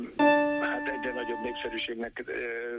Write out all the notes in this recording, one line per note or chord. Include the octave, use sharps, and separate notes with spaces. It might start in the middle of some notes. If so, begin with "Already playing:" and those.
D4 A5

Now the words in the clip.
hát egyre nagyobb népszerűségnek